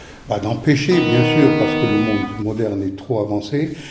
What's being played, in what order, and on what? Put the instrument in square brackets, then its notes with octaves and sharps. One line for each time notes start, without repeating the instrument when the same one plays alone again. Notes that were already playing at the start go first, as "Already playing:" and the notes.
[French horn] D#3 [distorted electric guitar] B3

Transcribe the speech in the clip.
bah, d'empêcher, bien sûr, parce que le monde moderne est trop avancé,